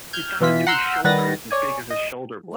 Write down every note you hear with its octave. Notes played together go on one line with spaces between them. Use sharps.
F6 G6 G#6
B2 E3 F4 B6
F#5 A#5 C6 E6 F6 G6
D#3 G3 B4 F#5 A6 A#6
C#5 D5 G#5
D#5